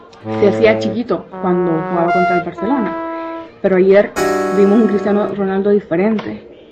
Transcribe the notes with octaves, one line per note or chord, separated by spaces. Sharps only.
A2
F#3
F5
E4
G2 E4 F#4 D#5 F#5 G#5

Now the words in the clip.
se hacía chiquito cuando jugaba contra el Barcelona. Pero ayer vimos un Cristiano Ronaldo diferente.